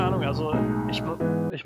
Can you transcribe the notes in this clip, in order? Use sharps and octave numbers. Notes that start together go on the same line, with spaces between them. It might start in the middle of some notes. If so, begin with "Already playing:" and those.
Already playing: E1 D#2 C#3 F#3
B1 A2 G#3 D#4
G#2 E3 B3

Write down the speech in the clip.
Ahnung, also ich, ich